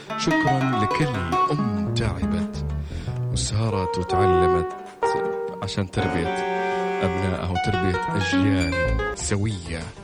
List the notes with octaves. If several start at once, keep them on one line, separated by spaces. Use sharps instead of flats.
A3
D#4
F#5
C3
F#4
B4
B3
C3
F#4
G#3
A#2
C#2
G#3
D2
E1
B2
C2
A#4
F#4
G4 A#4
F#2 D3 F3 A#3 C#4 F#5
F#3 G4
F#5
F#4
A#4
E3
G#5
C#4
D7
C5
A1
G#4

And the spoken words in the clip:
شكرا لكل أم تعبت وسهرت وتعلمت عشان تربية أبنائها وتربية أجيال سوية